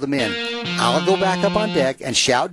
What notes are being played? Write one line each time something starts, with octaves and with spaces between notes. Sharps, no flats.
A#3
F3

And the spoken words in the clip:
the men, I'll go back up on deck and shout